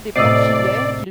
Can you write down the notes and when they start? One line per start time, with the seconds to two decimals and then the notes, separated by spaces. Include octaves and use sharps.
0.16 A2 C3 D5 D#5 D#6 E6 C7